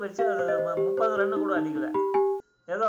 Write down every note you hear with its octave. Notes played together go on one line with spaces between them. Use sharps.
G4 F5
C5
D#5
C5
G4
C5
G4
D#4
D#4
D#4
G4 B5
G4 G#5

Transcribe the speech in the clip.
வச்சு அது முப்பது ரன்னு கூட அடிக்கலை. ஏதோ